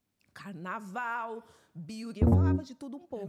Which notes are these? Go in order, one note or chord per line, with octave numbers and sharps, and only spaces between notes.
E2
A#2
F#2